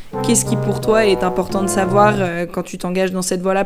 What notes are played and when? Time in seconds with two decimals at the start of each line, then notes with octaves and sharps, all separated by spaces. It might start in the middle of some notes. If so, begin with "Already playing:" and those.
0.13 C2 B3 C4 A4
0.45 C3 G3 G#3 A#3 D4
0.82 B1 B2
1.49 D2 G#2 F4
1.83 C2 B2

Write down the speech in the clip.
qu'est-ce qui pour toi est important de savoir euh, quand tu t'engages dans cette voie-là